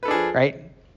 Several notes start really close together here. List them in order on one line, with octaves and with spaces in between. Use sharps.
B4 A4 D4 G#4 F3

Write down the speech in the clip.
right?